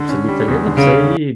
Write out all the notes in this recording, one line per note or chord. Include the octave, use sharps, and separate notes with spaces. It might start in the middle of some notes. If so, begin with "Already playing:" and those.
Already playing: D3
C#4
G3
E2
D3
C#3
C#4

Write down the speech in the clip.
pues el italiano pues ahí